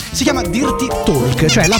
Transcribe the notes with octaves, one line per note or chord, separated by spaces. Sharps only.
E2
D#4 F4 C5 E5 C#7
G3 A#4 A#5 C6 D#6
A4 D5 F5 G5 A5
C3 A#3 B3 C#4 B4
C3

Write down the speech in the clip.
si chiama Dirty Talk, cioè la